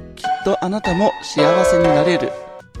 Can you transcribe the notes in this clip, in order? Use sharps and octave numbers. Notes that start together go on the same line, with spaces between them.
F#5
A5 A#5
A3 E4 C5 D5
F#3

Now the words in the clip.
きっとあなたも幸せになれる